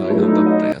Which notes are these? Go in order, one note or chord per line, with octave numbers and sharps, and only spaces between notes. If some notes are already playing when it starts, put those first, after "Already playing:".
Already playing: F#3 E4
A3
D#4
D#5